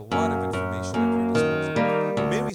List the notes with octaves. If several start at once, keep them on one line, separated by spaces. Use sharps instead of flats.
F#2 A#3
F#2
F#2 A#3
D#3
G3 A#3
D2